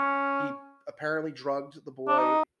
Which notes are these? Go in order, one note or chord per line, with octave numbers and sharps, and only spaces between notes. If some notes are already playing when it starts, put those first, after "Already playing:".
Already playing: C#4
D4
D#4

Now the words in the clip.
he apparently drugged the boy,